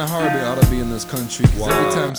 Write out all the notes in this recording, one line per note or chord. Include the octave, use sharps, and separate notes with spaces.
F3 D#4
E3 F#4 G#4 C#5